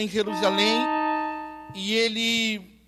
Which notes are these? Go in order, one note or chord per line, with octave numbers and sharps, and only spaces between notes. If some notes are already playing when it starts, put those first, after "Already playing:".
D#4 A5